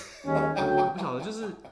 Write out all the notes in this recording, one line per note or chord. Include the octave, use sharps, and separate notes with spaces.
D#2 D#3 G#3 C#4
D2 C#3 F#3 G5